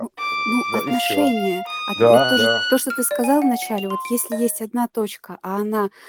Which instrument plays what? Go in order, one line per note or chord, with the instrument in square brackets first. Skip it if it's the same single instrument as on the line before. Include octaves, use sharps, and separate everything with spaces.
[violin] D6
F5
D#6
F#6
[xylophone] F6
D5
G#5
F#5
C#7
F7
C6
D7
D#5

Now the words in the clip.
Ну, Вот это, ну, да, и все. отношение. От- вот Да, то, же- да. то, что ты сказал вначале, вот если есть одна точка, а она